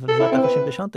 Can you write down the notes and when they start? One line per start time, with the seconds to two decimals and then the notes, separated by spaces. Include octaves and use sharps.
0.08 A4
0.20 E4
0.31 C4
0.43 B4